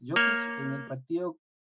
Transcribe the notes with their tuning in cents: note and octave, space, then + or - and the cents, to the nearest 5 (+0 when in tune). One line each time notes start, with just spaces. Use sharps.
A#3 +0 C#5 +0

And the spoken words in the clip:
Jokic en el partido